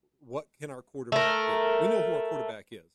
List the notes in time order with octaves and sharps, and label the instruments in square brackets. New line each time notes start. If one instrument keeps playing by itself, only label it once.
[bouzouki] A3 A#4